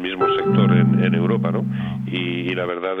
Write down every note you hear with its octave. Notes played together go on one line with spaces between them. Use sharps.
G4 E6
C3 G3 A3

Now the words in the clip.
mismo sector en, en Europa, ¿no? Y, la verdad